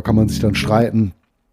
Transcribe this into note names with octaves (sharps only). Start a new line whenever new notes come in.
D2 C#3 F#3 A3 C#4
C#3 G#3